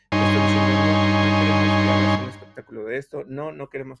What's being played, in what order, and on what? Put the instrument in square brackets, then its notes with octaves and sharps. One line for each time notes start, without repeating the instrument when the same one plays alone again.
[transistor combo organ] G2 D#4 C#5 G#5 C6